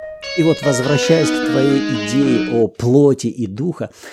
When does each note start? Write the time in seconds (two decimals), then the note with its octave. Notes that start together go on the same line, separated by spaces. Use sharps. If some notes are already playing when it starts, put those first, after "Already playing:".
Already playing: D#5
0.24 C#5
0.63 A#4 D#5
0.83 B3
0.90 B4
1.03 C#4
1.16 D#4
1.23 B3
1.43 A#3 D#4
1.69 G#3
1.95 G#3
2.22 F#3 D#4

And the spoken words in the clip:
И вот возвращаясь к твоей идее о плоти и духа,